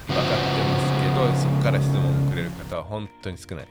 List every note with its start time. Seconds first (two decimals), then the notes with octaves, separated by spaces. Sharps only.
0.09 C#3 F3 B3 F#4 C5